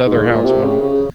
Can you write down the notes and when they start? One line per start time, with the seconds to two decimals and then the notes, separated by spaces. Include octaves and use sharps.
0.06 G#2
0.26 A#2
0.44 C3
0.64 C#3
0.82 C#3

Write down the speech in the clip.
other houndsmen.